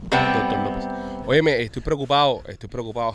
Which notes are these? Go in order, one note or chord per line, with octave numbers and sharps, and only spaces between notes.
C3 G3 B3 C4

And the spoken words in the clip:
Doctor López. Óyeme, estoy preocupado, estoy preocupado.